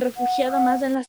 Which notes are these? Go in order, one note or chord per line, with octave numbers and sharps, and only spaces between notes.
F#5
F#5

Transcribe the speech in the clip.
refugiado más en las